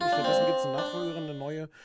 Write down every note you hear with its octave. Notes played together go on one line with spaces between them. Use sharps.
F4
D4
C4
D4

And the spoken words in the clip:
Und stattdessen Mhm. gibt es eine Nachfolgerin, eine neue